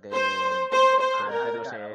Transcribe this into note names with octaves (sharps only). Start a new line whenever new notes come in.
C5
C5
C5
A#4